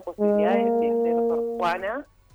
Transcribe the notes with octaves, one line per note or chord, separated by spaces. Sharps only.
G#3
A#3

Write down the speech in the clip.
posibilidad de, hacer Sor Juana.